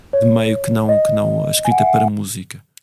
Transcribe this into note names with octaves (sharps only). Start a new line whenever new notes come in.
C#5
D#5
G#5
F#5
E5
F#5